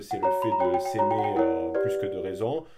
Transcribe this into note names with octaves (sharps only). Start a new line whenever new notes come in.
F#5
F#4 C#5 A#5
B5
A#5
F#4 C#5 G5
G5
G5
F#4 C#5 A#5
G5
F#5
G5
E4 A#4 C#5 F#5
G4 B4 D5